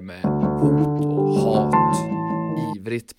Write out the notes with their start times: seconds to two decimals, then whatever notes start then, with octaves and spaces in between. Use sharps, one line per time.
0.24 D2
0.43 D2
0.62 D3
0.81 D3
0.99 D3
1.17 G3
1.36 D2
1.54 D2
1.73 A1 A5 C6
1.92 A1
2.11 A1
2.30 A1
2.49 D#3